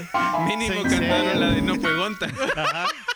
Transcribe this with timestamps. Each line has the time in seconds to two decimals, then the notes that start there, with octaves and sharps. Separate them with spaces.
0.14 F5 G5 C6 D6 F6 C#7
0.33 E5 F5 G#5 B5
0.83 F#1 B1 F2 C3 G6 B6
1.08 D#4 B4 C5 D#5 E5 A5
1.33 G#2 D3 G#3 A#3 B3 C#4
1.84 C#6 F6 F#6 A#6 B6 C#7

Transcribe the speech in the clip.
Mínimo Saint Seiya. cantaron la de No Puegonta.